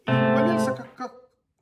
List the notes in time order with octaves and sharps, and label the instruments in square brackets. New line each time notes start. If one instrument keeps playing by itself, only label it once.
[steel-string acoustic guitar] G#2 C3 C4 [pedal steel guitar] A3